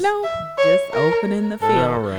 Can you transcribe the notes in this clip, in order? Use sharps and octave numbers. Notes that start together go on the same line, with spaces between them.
E5
C#5
A#4
A4